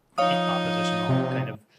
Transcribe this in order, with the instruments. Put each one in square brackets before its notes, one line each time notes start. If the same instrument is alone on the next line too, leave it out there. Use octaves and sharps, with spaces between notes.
[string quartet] F3 D#4 [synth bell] C#5 F5 D#6
[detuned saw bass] C3